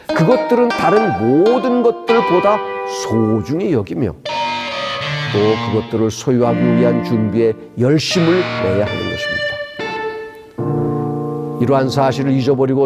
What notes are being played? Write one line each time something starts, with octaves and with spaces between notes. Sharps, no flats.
D#4
A#4
G4
G5
F4
G4 B4
D5 A#5
C#5 D#5
D3
A#2
F3 D4
A#2 D#5
D5
A4
A#2 D3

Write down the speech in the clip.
그것들은 다른 모든 것들보다 소중히 여기며 또 그것들을 소유하기 위한 준비에 열심을 내야 하는 것입니다. 이러한 사실을 잊어버리고